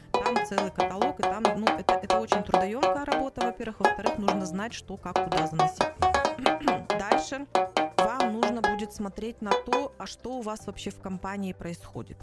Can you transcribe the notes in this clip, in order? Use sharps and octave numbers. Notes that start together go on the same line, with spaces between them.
B4
B4
G#4
D#4
F#3
F#3
F#3
G#3
D#3
F#3
F#3
G#3
F#3
F#3
D#3
F#3
G#4
D#4
D#3
F#3
F#3
D#3
F#4
D#4
F#4
C#4
D#4
D#3
F#3
G#3
D#3
F#3
D#3
F#3
F#3
G#3
G#4
B4
B4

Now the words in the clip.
Там целый каталог, и там, ну, это, это очень трудоемкая работа, во-первых. Во-вторых, нужно знать, что, как, куда заносить. Дальше вам нужно будет смотреть на то, а что у вас вообще в компании происходит.